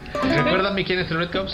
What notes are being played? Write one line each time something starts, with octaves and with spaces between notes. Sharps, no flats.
D5
C4
E4
B3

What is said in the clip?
Recuérdame quién es el Red Cops.